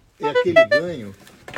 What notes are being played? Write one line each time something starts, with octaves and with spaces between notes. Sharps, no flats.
A4
B4
E5
D5